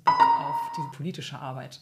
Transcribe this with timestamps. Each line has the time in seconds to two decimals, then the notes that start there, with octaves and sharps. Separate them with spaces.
0.07 B5
0.20 A#5